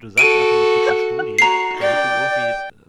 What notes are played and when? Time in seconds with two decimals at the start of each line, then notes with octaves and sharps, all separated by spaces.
0.18 F#4 A4 D7 D#7
1.39 F#4 A#5 C7
1.81 D5 G5